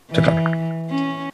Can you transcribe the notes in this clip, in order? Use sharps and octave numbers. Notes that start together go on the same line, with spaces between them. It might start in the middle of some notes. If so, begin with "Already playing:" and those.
E3
C#4